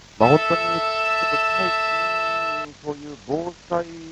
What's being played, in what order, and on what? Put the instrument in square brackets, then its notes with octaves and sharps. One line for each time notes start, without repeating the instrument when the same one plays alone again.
[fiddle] A4 E5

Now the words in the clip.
まあ、本当に、ちょっと最近、そういう防災